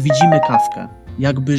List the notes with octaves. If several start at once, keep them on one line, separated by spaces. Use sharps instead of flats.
D#5
G5
D#5
A#5
G#5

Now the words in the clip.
widzimy Kawkę, jakby